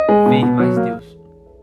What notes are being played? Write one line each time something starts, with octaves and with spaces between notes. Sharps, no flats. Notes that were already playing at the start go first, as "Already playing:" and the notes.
Already playing: D#5
G#3
B2
B2
F#3
A#3